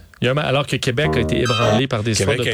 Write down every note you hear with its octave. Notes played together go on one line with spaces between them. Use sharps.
D#2
D#6 E6 G6
D2 A2 G#3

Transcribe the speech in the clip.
il y a un- alors que Québec a été ébranlé par des histoires de Québec